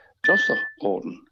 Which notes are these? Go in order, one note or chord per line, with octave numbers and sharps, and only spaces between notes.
A6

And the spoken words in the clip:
klosterorden.